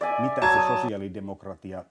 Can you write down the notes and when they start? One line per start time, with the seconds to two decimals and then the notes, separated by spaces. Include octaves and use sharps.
0.01 D5 E5 G#5
0.42 F#3 A5 G#6
0.57 D#6